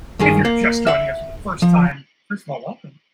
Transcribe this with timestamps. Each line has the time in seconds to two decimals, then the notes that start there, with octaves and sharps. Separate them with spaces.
0.19 G2 D#3 G#4
0.45 A#3
0.87 E5 F#5
1.62 F3